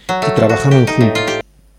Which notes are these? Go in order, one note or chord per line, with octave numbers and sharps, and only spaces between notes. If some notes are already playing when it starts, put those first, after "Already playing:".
F#3
A3
F3
F#4
G4
D#4
A2
F4
G4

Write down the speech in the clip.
y trabajaban juntos,